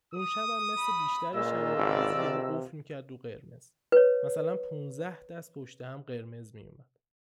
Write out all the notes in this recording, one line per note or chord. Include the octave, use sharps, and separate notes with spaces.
D#6
B5
C#2 A#2 F4 D#5 E6
G#1 D5
C3
B4 C#5